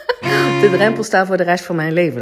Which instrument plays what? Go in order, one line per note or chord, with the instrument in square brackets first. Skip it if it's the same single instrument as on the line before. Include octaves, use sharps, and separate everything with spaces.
[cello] C#3 F4